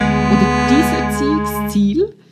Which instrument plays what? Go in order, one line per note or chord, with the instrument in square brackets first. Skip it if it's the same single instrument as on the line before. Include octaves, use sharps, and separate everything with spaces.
[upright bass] D2 [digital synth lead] G#3 [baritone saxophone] B3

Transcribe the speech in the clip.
oder dein Erziehungsziel.